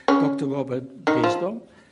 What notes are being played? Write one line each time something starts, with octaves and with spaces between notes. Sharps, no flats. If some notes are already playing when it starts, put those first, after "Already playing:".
C#3 C#4
D#3 D#4
F3 F4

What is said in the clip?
Dr. Robert Basedow,